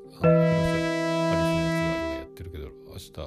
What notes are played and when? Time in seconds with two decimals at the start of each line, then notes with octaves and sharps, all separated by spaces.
0.24 E3 E4 B4 D#5